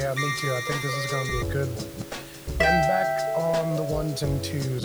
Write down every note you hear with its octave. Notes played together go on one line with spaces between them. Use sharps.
D6 A#6 C7
E5 G5